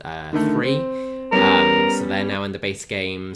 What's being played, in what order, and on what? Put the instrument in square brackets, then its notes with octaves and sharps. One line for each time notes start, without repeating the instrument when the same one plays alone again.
[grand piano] D3 D#3 A3
C4
[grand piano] G3 B3 C#4 [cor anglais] A#4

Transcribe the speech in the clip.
uh, 3. Um, so they're now in the base game.